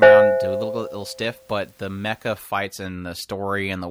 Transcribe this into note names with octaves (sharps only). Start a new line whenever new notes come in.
C5 E5 G#5